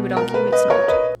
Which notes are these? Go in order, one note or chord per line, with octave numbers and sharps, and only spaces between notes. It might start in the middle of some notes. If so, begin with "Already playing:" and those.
Already playing: B2 G#3 B3
A#4
B4
B4 D#5
A#4 C#5
B4 D#5